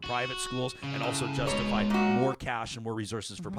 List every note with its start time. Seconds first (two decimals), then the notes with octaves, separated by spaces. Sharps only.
0.04 F#4
0.83 C#3
1.03 A2
1.47 B2 G#3 C#5 A#5
1.90 A#2 F#4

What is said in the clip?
private schools and also justify more cash and more resources for mm-hmm.